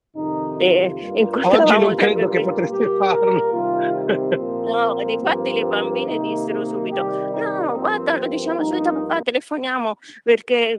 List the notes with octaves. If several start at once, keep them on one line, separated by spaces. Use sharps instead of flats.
F2 C3 D#3 D#4
F4
G2 G3 A#3
G2 G3 A#3
A#2 G3 A#3 G4
A#4
C3 D#3 G3 F4
C4
A#2 F3 A#3
G2 F3 A#3
C3 D#3 A#3 D#4
D#4
C3 D#3 G3 G4
D#4
G2 F3 A#3 C4
C4
G2 F3 A#3 D#4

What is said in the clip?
e Oggi incontravamo non credo che potreste farlo. No, difatti le bambine dissero subito: No, guarda, lo diciamo subito a papà, telefoniamo perché